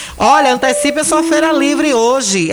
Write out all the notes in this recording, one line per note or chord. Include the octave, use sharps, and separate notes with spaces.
G#5
D5
E4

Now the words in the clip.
Olha, antecipe a sua feira livre hoje.